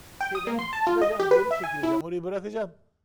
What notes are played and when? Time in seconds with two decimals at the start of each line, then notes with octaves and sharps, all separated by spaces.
0.21 G5
0.35 D#6
0.47 A#3
0.59 C6
0.73 A5
0.87 F4
1.02 D#5
1.20 G4
1.31 B4
1.51 E5
1.64 G#5
1.83 E4